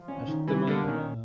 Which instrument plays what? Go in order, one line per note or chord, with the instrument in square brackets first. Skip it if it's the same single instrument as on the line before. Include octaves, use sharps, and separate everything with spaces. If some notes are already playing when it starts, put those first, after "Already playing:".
Already playing: [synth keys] F3
[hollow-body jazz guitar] C#4
D#3
[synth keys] E3 [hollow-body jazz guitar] G3
[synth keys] D3 [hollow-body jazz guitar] A#3
[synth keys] D#3 [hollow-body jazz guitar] C#4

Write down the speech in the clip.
Acho que também uma,